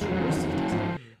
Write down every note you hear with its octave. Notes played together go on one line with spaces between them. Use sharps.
F2 G#3
F#3
C#3 F3
D#3 F#3
F2
C#3
G#2 F3